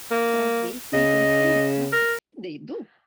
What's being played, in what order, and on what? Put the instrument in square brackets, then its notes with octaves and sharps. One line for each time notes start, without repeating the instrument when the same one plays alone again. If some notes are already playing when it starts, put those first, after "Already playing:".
[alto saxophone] A#3
[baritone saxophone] C#3 [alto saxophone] D#5
[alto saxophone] A#4